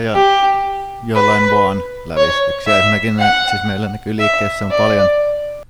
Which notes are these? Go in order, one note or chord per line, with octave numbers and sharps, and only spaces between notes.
G4
B4
C#5
E5
F#5
E5
D5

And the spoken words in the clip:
ja joillain vaan lävistyksiä. Et mäkin näen, siis meillä näkyy liikkeessä on paljon,